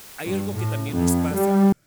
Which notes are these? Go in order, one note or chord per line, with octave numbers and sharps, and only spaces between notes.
G2
A2
F2
G3